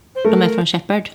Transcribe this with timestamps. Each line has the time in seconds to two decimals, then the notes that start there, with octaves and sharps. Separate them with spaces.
0.15 C5
0.24 A3 A#4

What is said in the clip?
De är från Shepherd.